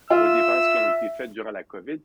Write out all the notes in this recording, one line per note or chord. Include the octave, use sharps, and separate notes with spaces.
F4 E5 E6